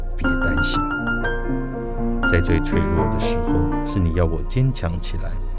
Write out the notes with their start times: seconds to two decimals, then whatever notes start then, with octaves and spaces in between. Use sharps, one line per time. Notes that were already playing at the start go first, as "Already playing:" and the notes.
0.24 C4 F6
0.42 F6
0.50 D3
0.57 F6
0.74 D4 E6
0.91 F6
0.99 A#2
1.07 F6
1.23 A#3 G6
1.48 C3
1.73 A#3
1.98 A#2
2.23 C4 F6
2.48 D3
2.72 G3
2.97 A2
3.22 A#3
3.47 D3
3.72 D4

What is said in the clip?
“别担心”。在最脆弱的时候，是你要我坚强起来，